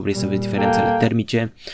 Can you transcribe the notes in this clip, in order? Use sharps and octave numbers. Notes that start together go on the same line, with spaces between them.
A#2 G3
A#3 A4 G5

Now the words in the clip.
vrei să vezi diferențele termice,